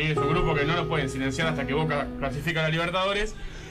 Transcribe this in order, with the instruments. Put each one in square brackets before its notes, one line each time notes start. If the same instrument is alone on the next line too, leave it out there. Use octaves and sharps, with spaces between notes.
[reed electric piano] B2 G#4 D#6 [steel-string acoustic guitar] F#4
[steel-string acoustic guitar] B3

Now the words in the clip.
Es un grupo que no lo pueden silenciar hasta que Boca clasifica a Libertadores.